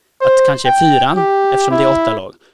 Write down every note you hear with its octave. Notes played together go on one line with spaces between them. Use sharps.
C5
G5
G4
E4